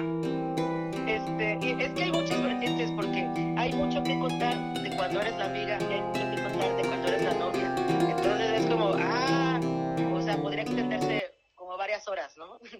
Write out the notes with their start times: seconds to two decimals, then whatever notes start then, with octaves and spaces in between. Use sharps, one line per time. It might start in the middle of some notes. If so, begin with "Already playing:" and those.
Already playing: E3 A#4
0.23 G3 C4
0.57 E3 B4
0.93 G3 C4
1.27 E3
1.61 G3 C4
1.96 E3 C#5
2.14 D5
2.31 G3 B3 D#5
2.66 E3 A#5
3.02 G3 B3
3.36 E3
3.71 G3 B3
4.05 E3 B5
4.29 G#5
4.40 G3 B3
4.51 F#5
4.75 C3 F#5
4.92 F5
4.98 E5
5.10 F3 G#3
5.22 F5
5.44 C3
5.80 F3 G#3
6.14 C3 E5
6.37 C5
6.49 F3 G#3
6.61 A#4
6.83 C3 A#4
7.07 A4
7.19 F3 G#3
7.31 G#4
7.54 C3 G4
7.77 F#4
7.88 E3 G3 A#3
8.00 F4
8.18 F#4
8.23 C3 F4
8.58 E3 G3 A#3
8.93 C3
9.27 E3 G3 A#3
9.62 C3
9.97 E3 G3 A#3
10.33 D3
10.66 F#3 B3
11.01 D3 F#4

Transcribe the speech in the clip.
Este, y es que hay muchas vertientes porque hay mucho que contar de cuando eres la amiga y hay mucho que contar de cuando eres la novia. Entonces es como, ah, o sea, podría extenderse como varias horas, ¿no?